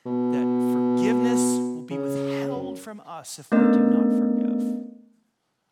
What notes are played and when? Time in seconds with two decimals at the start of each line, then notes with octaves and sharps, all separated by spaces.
0.06 B2
1.90 C#3
2.55 F#2
3.52 A3 B3 C#4 D4 A#4 D#5